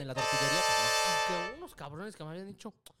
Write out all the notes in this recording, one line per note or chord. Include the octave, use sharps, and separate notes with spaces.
A4 C5 D5 D#5 A5